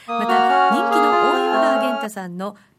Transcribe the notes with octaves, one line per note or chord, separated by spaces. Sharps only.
A#3 D#6
F#4 F6
C#4 F6
A#3
G#4 F6
F4
C4
A3
C#4